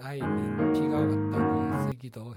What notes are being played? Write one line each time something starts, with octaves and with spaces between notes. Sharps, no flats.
F#2 D#3 G#3
D#3 F#3 A#3 D#4
G#2 D#3 A#3
F#2 D#3 A#3 D#4 F#4
C#3 G#3 C#4